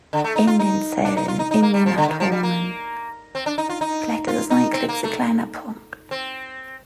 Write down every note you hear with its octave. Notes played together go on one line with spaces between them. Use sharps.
D3
A3
D#4
F4
D#4
D4
D#4
F4
D#4
D#4
A#3
G3
F3
D3
D#3
F3
G3
A#3
C4
D4
D#4
F4
D#4
F4
D#4
C4
A#3
A3
C4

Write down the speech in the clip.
in den Zellen, in den Atomen. Vielleicht ist es nur ein klitzekleiner Punkt.